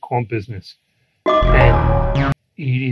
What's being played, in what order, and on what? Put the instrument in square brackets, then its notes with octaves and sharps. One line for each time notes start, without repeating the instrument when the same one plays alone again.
[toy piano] F#4 D#5 D6
[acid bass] F1
[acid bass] D#1 [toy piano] C#5 G#5 A#5
[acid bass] C#3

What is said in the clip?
quant business, and it